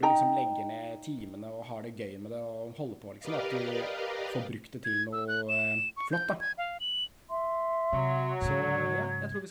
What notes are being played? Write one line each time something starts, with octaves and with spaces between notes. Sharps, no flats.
D#4 D#5 G5 A#5
G4 A#4 B4 D5 D#5 F5
G#6
E6
F#6
E7
C#6
G6
G#6
F5
F#7
E5 C6
C3 F#3
G#2 C#3 G#6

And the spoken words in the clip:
du liksom legger ned timene og har det gøy med det og holder på, liksom, at du får brukt det til noe eh, flott, da. Så ja, jeg tror vi